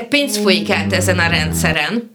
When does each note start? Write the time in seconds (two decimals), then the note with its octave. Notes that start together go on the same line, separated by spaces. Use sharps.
0.16 G#3
0.59 G2
1.10 E2